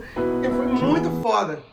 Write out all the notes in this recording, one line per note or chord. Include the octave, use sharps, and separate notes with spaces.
B2 B3 E4 B4
B2 B3 E4 B4
E3 B3 G#4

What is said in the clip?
Assim, Foi muito foda.